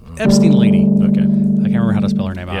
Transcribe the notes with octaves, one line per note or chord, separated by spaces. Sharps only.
D3 G3 A3